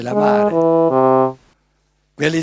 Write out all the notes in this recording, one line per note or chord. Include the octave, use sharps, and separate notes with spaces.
G#3
E3
C3